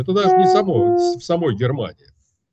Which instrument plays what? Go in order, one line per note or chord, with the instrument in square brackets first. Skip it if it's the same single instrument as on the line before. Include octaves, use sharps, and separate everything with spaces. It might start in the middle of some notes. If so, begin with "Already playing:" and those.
[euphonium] F#4
F4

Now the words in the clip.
Это даже не само, в самой Германии.